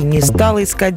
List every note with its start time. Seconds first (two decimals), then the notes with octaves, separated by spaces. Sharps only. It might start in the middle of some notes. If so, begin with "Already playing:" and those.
0.22 C#3
0.29 A2
0.35 F2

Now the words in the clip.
не стала искать